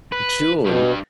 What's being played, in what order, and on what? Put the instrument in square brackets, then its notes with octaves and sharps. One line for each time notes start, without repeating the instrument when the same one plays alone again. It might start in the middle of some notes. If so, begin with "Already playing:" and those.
[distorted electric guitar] B4
[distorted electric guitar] G2 G3 [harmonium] B2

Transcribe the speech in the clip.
June.